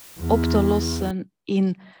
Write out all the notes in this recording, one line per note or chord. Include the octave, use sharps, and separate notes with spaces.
E2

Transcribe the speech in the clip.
op te lossen in